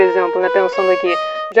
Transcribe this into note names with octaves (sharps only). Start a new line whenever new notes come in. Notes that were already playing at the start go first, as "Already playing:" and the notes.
Already playing: A#4
B4
C#5
D#5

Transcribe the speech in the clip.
exemplo, né, pensando aqui, de